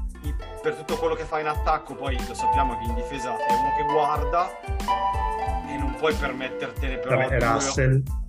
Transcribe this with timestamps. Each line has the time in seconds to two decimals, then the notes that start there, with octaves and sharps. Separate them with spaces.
0.15 F4
0.39 A4 E5
0.64 G4
0.90 B4 E5 B5
1.14 F4
1.39 A4 E5
1.64 E4
1.89 G4 B4
2.14 G4
2.39 B4 E5 A5
2.64 F4
2.89 B4 E5
3.14 A4
3.39 D5 A5
3.64 A4
3.89 D5 F5 B5
4.13 B4
4.38 D5 F5
4.63 G4
4.88 D5 G5 B5
5.14 A4
5.39 E5 G5
5.64 D4
5.88 F4
5.93 C5
6.13 D4
6.38 F4 B4
6.63 F4
6.88 B4 E5
7.13 F4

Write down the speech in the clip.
per tutto quello che fa in attacco, poi lo sappiamo che in difesa è uno che guarda e non puoi permettertene però Vabbè, Russell.